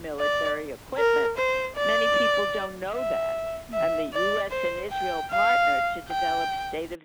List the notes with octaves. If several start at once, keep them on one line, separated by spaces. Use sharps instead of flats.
D5
A#4
C5
D5
E5
E5
D5
C5
G5
F5
G5